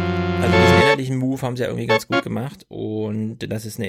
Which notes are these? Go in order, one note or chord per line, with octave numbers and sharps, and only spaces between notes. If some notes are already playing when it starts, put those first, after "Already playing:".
Already playing: F#2 F3
A4 C#5
A4 C#5
C#4 F4